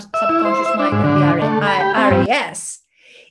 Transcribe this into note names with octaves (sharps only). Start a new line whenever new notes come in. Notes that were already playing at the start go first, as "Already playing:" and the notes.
E5
E4
C5
E5
D4
G#2
D3
A3
B5
G4
C4
G2